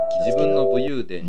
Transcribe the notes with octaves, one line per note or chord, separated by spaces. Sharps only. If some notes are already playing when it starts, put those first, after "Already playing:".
Already playing: E5
G4 B4 D5